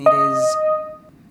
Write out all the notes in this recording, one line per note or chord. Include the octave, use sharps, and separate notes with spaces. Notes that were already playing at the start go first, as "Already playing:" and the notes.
D#5